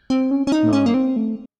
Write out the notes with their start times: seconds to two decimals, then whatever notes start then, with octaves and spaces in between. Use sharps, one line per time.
0.10 C4
0.31 C#4
0.47 C#4
0.52 D#4
0.73 C#4
0.86 A#3
0.94 C4
1.16 A3